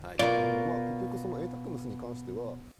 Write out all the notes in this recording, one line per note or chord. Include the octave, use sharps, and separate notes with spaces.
B2 F4 A#4 D5